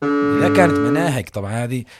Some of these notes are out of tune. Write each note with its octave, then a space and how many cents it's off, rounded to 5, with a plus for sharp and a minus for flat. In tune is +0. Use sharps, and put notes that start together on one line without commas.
D3 -35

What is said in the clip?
إذا كانت مناهج طبعا هذه